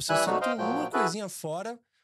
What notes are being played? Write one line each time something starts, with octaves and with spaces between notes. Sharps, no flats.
E3 G3 E4 E5 G#5 F#6
C3 F#3 G3 A3 D#4 F#4
C5 D#5 F5 G5
A#2 F3 F#3 G5
E4 F#4 G#4 A4 B4